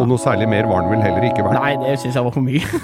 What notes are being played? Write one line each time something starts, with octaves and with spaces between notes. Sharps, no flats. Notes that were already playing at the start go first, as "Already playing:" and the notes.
B2 C#4 E4